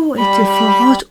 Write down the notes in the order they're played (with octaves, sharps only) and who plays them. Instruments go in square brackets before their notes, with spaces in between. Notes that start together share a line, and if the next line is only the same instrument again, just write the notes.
[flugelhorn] G3 [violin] B5
[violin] B5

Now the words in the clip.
و اتفاقات